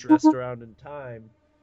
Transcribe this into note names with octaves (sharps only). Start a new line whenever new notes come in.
D#4
D#4